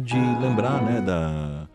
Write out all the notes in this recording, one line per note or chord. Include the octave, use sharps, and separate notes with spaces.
C#3 G#3 B3 G#5
A2 F#3 B3 G#5
A2 F#3 B3 F#5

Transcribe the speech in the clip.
de lembrar, né, da,